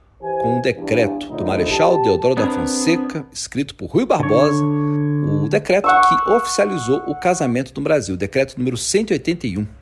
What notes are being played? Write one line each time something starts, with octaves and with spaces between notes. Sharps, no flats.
E3 E4 G4 C5 G#5
E2 G2 E3
A2 D3 D#3 F3 D#4 E4
G4 A5
B3 C4 D4 G#4 A#4 B4
D3 C#5
F#5 C#6 E6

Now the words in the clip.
com um decreto do Marechal Deodoro da Fonseca, escrito por Rui Barbosa, o decreto que oficializou o casamento no Brasil, decreto número 181,